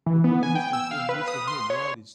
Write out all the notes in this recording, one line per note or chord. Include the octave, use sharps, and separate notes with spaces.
E3
B3
G#5
G5
E6
F5
B4
D#6
C6
C#5